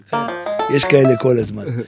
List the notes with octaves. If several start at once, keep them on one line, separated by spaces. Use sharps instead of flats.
A#3
F3
G#3
A4
F#3
E5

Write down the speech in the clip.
כן? יש כאלה כל הזמן.